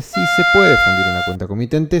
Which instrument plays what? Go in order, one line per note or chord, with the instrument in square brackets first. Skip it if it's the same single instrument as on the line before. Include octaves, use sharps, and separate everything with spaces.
[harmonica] F5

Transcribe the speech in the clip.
Sí, se puede fundir una cuenta comitente.